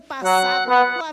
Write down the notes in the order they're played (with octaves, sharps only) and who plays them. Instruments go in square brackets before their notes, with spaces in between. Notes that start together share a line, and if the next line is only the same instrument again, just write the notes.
[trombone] F#3 [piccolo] F#5
[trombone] B3 [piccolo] F#5